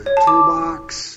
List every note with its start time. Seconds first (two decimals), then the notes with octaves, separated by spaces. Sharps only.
0.06 C#5
0.17 A5
0.27 D6